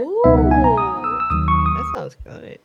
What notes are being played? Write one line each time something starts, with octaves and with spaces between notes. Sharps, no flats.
C#2 B2 F#3 B3 D#4 E5
F#5
G#5
A#5
D#6
E6
E6
D#2 D#3 F#3 D#6
C#6
D#6